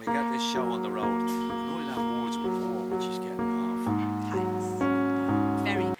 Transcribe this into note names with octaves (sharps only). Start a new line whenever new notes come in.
A#3
F#3
A#3
A#3
A#3
F#3
F#3
A#3
G#2
F#3
C#4
G#2
F#3